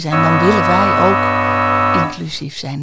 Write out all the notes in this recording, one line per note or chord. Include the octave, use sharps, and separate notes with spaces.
G2 B3 C#5 D#5 E6